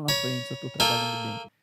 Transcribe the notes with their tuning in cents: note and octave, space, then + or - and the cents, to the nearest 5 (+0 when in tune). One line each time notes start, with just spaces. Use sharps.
C#5 +15 B5 -40
A#3 -15 A4 -25 G5 +40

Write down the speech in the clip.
na frente se eu estou trabalhando bem.